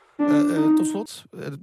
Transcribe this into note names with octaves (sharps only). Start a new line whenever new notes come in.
D4
D#4